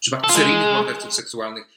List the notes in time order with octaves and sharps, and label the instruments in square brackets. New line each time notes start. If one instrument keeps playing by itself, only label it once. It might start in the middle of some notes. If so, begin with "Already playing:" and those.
[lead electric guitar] A4
F4
G#3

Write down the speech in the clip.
przypadku seryjnych morderców seksualnych